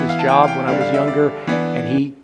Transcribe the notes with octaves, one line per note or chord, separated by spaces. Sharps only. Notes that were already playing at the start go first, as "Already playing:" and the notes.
Already playing: E3 B3 E4
F5
A5
G5
F5
G5
D3 G3 D4 F5
F5
E5
D5
E3 B3 D4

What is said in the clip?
his job when I was younger, and he